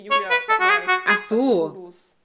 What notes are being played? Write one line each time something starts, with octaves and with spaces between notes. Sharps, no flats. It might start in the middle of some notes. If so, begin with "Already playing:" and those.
C#5
B4
A4
F#4
G#4
F#4
G#4